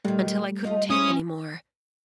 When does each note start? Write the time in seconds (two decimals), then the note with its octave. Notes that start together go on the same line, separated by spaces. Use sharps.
0.05 A#2 D#3 G3 A3
0.64 D#4 F4 D#5
0.90 C#4 E4 G#4 C5 D#6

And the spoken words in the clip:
until I couldn't take any more.